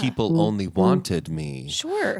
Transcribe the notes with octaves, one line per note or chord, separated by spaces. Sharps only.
E3
F#3